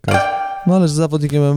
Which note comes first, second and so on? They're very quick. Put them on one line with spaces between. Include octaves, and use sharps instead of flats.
F5 D5 G5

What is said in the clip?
KSW. No ale z zawodnikiem